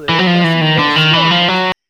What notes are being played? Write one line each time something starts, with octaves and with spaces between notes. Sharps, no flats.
E3
F#3
F3
E3
D#3
D3
D#3
E3
F3
F#3